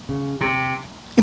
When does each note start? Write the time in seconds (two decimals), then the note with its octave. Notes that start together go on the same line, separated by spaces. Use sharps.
0.09 C#3
0.41 C3